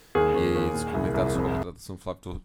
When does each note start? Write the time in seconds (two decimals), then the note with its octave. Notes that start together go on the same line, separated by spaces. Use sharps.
0.15 D#2 G#4
0.35 D#2
0.55 D#2
0.74 A#2
0.95 C2
1.14 C2
1.34 F2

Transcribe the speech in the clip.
e eles comentaram sobre a contratação do Flávio Torres.